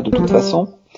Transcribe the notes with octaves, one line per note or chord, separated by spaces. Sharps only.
B3
F3
A#3
G3